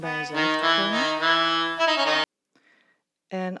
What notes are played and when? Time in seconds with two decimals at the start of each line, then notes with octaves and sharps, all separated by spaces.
0.03 B3
0.32 D#3 D#4
0.62 E3 E4
0.91 D#3 D#4
1.20 E3 E4
1.79 E4
1.87 D#4
1.97 C#4
2.06 D#3 D#4